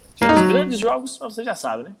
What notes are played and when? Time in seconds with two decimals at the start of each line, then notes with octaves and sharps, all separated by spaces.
0.22 A#3
0.29 D#4
0.37 F#3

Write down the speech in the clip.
Tivemos grandes jogos, você já sabe, né?